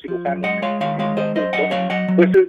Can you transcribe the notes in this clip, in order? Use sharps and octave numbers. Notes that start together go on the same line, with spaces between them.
F3
F#2
G#3 D#5 F#5
G#3 C#5 F5
D#3 C#5 F5
G#3 C#5 F5
D#3 C5 D#5
F#2 C5 D#5
F#2 D#5 F#5
F#3 C#5 F5
F#3 D#5 F#5
F#3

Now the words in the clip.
cirujanos en, conjunto, pues es